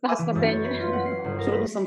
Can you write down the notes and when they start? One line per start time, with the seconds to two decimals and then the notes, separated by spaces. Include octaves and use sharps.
0.18 E3
0.35 F#2
0.51 C#5
0.64 B4
0.81 F4
0.93 F#5
1.06 C7
1.24 G1
1.39 A#4
1.52 B4